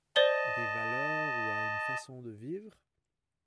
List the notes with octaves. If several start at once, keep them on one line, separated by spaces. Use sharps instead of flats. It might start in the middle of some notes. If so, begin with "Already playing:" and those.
C5 D5 D#5 A5 G7